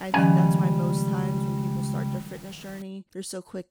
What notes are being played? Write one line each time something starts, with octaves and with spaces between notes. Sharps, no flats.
C#2 D#3 F3 G3 C#4 G#5